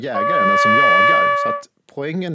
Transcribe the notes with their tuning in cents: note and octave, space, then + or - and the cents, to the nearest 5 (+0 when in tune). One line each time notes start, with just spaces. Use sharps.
D5 -40